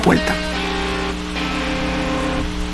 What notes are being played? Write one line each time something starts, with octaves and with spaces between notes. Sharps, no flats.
D#4
G3 C4
D3 C4